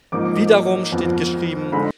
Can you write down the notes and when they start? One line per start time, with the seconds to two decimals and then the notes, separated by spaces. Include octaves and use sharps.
0.12 G#2 F3 A#3 D#4 D6
0.92 F2 F3 B3 F4
1.72 D3 G#3 D#4 B5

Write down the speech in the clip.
wiederum steht geschrieben,